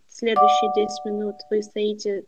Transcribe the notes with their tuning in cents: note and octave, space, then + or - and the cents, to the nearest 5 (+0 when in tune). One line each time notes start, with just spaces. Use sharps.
D5 +25 F#5 +0 D6 +0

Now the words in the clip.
следующие 10 минут вы стоите